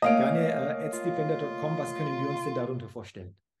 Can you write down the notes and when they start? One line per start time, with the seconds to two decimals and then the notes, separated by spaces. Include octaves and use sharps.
0.02 A3 A#3 C#4 D#5 F5 D7
0.93 F4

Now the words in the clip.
Gerne äh, adsdefender.com, was können wir uns denn darunter vorstellen?